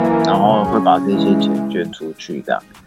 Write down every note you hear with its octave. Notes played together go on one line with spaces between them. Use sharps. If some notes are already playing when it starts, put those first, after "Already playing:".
Already playing: F#2 E3 A#3
C#3 F#3 C#4
C#3 E3 G#3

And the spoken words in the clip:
然后会把这些钱捐出去这样，